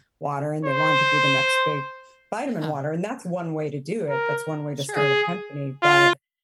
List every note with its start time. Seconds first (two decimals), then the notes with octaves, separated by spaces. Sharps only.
0.65 C5
4.10 A#4
4.96 G#4
5.82 F4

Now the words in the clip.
water and they wanted to be the next big vitamin water. And that's one way to do it. That's one way to Sure. start a company. But